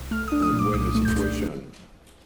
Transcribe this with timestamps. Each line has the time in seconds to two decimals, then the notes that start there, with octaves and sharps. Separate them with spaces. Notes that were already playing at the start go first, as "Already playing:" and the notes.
Already playing: C2
0.11 A3 F6
0.28 D4 D#6
0.42 D#6
0.53 A#2
0.59 D6
0.74 C2 D#6
0.95 A3
1.05 G6
1.16 D4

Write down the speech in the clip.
And when a situation